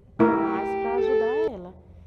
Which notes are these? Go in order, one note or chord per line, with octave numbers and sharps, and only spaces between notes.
A3 E4 G4 A#4
A4